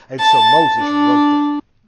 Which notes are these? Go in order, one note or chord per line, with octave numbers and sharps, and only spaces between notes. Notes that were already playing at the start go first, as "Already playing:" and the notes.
A5
D4